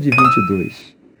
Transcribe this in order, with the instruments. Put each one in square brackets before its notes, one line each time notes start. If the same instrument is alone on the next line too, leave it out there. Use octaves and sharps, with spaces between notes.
[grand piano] D#7
D#6
E6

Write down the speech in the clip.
de 22.